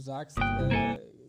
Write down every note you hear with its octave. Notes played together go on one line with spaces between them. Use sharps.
G1 C2 A#3 G5 D#6 F#6
C3 G3 E4
F3 A#3 A4 G#5